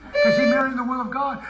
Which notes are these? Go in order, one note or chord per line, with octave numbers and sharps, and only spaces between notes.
D5